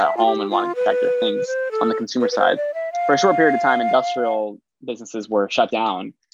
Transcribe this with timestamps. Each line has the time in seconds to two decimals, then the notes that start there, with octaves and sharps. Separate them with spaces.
0.03 E5
0.17 F4
0.26 G4
0.50 F4
0.75 B4
1.47 C5
1.71 A4
2.20 B4
2.32 B4
2.38 C5
2.56 D5
2.74 E5
2.92 F5